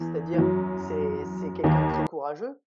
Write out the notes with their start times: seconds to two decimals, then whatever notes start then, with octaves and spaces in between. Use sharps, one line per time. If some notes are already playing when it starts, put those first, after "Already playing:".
Already playing: E2 E3
0.33 E3
0.38 F#2 F#3
1.64 D#2 D#3